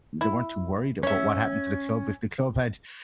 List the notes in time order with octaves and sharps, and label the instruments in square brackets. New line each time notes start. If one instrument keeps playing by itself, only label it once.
[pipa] E4
[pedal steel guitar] C#4 [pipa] C#5 E5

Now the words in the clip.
they weren't too worried about what happened to the club. If the club had